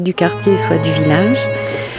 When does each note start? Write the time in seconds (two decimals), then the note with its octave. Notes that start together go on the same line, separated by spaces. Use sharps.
0.18 A2 G#3 G#4
0.46 A4
0.74 C#5